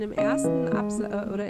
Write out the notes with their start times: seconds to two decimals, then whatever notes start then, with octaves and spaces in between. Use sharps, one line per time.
0.18 C#3 D#5
0.44 E3
0.72 G#3
0.98 G#3
1.25 G#3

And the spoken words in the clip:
dem ersten Absatz äh, oder